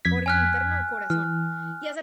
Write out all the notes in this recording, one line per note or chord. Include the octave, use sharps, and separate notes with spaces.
F2 G#6 B6
G#5 F6 F#6
E3 F6